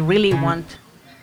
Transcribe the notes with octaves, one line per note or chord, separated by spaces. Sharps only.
C#3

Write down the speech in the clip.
really want